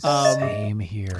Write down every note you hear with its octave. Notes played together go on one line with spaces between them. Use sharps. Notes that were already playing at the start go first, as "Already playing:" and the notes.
D4 D5
D#5
G#4 E5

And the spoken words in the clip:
Um, Same here.